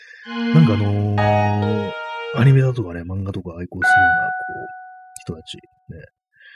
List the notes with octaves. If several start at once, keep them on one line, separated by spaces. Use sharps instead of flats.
A#3 G#5 C6 F#6
D#5 F#5 G#5 A#5
A#4
F#5 F#6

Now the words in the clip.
なんかあのー、アニメだとかね、漫画とか愛好するような、こう、人たち、ね、